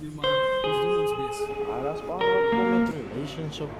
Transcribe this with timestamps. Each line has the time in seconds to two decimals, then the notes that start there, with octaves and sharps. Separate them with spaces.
0.24 C5
0.64 G#4
2.21 A#4
2.52 A#3